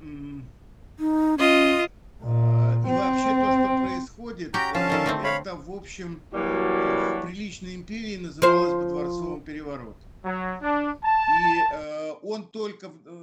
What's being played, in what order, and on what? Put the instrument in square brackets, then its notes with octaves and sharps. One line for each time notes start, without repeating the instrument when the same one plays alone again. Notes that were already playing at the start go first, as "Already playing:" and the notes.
[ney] D#4
[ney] C#4 [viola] F4 D#5
[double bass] A#2
C4
[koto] C#4 F#4 G4 [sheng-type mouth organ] G5 A#5 G6
[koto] F3 [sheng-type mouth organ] C#4 F5 A5
[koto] D3 D#3 A4
D3 A3 C4
[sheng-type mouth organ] C#5 F5 B5
[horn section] E3 F#3 G3 A#3 D4 F#4
[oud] F3 C5
[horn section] F#3
D4
A5